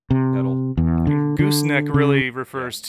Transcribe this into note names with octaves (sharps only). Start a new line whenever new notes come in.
C3
E2
D3
D3
C#3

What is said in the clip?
kettle no. And gooseneck really refers yeah.